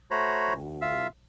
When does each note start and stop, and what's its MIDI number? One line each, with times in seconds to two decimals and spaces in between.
0.11 0.53 57
0.11 0.53 66
0.11 0.53 72
0.11 0.53 73
0.11 0.53 82
0.11 0.53 83
0.82 1.07 65
0.82 1.07 76
0.82 1.07 77
0.82 1.07 88